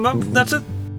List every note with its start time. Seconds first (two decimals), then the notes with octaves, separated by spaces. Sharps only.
0.14 A#2
0.20 G2
0.26 G#2
0.33 A#2
0.39 A2